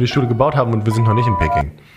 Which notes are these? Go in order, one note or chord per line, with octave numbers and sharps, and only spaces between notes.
F#5
B5
D5
F5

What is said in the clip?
die Schule gebaut haben und wir sind noch nicht in Peking.